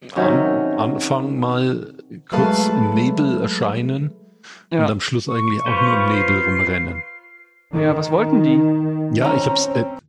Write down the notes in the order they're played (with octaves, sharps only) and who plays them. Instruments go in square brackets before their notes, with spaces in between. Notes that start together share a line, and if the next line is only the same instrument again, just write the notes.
[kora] C3 D#3 F#3 C#4
[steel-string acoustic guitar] F#3 G#3 A3 B4 F5 A5
[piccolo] C#6
[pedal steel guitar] F4 B4 C5
[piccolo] C7
[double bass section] D#3
[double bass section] C4 [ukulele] C#4 A#5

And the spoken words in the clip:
an, Anfang mal kurz im Nebel erscheinen Ja, und am Schluss eigentlich auch nur im Nebel rumrennen. ja was wollten die? Ja, ich hab's, äh,